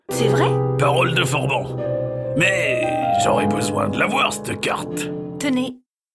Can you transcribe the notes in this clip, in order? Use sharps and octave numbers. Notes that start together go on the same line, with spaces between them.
C2 C3 F3 B3 G4
G#4
G4
C2 B2 G3 B3
D5
C5
D5
C5
D5
D#5
G5
F5
D2 D3 G#3 B3 G#5
F1 F2 D3 F3